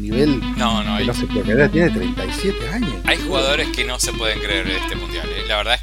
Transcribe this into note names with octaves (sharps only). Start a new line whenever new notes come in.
A3
B3
B3
A3
G#3
A3
B3
B3
B3
A3
G#3
G#3
A3
B3
C4
D4
G#4
G#4
A4
F4
E4
D4
E4
F4
D4
E4
G#4
F4
F4
A4
G#4
E4
D4
F4
E4
F4
F4
G#4
A4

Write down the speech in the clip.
nivel no, no, que no se puede creer. Tiene 37 años. Hay jugadores que no se pueden creer en este mundial. ¿eh? La verdad es